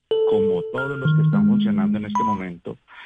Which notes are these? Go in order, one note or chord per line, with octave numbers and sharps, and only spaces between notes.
A4
F6
D#3
G#3
B5